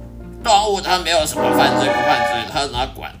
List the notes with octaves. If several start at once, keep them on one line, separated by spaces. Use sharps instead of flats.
B2 G#3 B3 C4 D4 D#4
D5 F#5 G#5